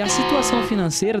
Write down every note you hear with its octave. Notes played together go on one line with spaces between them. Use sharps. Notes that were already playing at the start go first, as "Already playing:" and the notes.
F#4 C5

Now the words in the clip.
a situação financeira